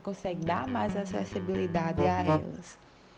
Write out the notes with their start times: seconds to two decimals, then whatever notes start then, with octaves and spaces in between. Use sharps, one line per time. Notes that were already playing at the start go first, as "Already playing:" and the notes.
0.24 F#3
0.46 G2
0.67 G2
0.89 F#3
1.11 G2
1.32 G2
1.54 G2
1.75 F#3
1.97 F#2 D3
2.18 D4
2.26 D#3